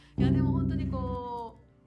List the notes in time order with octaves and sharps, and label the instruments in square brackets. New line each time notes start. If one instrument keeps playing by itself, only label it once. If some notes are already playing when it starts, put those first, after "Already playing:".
[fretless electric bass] C2 F#2 C3